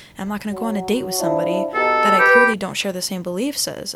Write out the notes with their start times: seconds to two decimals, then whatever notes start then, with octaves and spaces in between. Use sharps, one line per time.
0.51 F#3
1.19 F3 D4 E4
1.74 B2 D#4 G4 A4
2.19 G4 B4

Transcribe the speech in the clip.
And I'm not going to go on a date with somebody that I clearly don't share the same beliefs as.